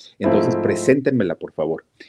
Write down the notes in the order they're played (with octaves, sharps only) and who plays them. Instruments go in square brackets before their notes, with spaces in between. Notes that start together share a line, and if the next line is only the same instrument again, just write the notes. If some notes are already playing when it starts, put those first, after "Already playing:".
[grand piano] G#2 F3 A3 C4 E4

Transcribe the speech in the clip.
Entonces, preséntenmela, por favor.